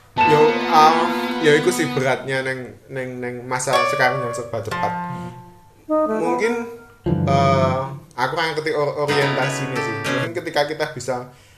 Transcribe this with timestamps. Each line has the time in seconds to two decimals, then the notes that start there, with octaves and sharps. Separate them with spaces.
0.18 A#3 B3 F4 A5 E7
3.73 C#5 D5
4.71 F3
5.88 D#4
6.07 A3
6.24 B3
6.42 A#4
7.06 G2 D3 E3 F3
9.08 B3 D#4 F4 F#4 A4
9.21 C#3 D#4 E4
9.42 B4 C#5
9.75 G4 A4
10.04 B2 C#4 C5 C#5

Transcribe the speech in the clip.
yo ah, yo itu sih beratnya neng neng neng masa sekarang yang serba cepat. Mungkin eh aku nggak ngerti or- orientasinya sih. Mungkin ketika kita bisa